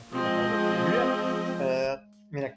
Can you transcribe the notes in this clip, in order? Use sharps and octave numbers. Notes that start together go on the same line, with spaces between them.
F3 G#3 C4 D#5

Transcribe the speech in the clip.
akkor minek nem vagyok hülye, minek